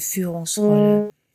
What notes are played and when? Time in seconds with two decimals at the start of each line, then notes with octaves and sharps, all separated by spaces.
0.57 G#3